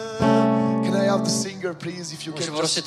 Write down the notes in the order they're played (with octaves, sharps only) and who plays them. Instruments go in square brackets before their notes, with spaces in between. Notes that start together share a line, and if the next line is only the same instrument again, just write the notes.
[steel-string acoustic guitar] C3 G3 A3 C#4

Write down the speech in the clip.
Can I have the singer, please, if you Můžu can just...